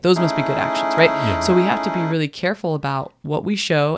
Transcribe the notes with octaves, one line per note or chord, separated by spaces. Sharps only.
A3 C#4 D#4 E4 G#4